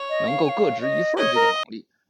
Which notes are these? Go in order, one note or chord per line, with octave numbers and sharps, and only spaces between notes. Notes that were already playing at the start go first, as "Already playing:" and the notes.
Already playing: C#5
D#5
F5
G#5
F5
D#5
C#5 D#5
A#4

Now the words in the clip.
能够各执一份儿这个能力，